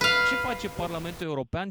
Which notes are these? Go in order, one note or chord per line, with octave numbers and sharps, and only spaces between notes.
B4 F5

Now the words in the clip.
Ce face Parlamentul European?